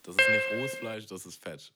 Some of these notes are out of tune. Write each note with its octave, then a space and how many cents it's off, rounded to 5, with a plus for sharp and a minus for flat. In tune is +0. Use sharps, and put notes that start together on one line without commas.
C5 +20